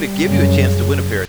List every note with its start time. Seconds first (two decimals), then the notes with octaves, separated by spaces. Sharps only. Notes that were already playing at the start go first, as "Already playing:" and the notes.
Already playing: G3
0.22 F#2 C#3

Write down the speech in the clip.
to give you a chance to win a pair of